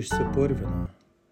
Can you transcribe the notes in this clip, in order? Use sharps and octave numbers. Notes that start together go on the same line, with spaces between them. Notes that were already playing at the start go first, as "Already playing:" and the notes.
E1 F#3 A4 A5 F#6
D#2
A#1 F2